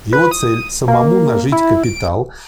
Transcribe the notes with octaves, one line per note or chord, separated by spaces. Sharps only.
B4
D#6
A#3
E4
D7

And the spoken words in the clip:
Его цель– самому нажить капитал